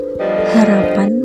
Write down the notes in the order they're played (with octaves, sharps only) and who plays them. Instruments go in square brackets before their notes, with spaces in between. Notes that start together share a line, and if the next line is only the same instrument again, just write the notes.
[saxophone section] F3 G3 B3 B4 D#5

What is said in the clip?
harapan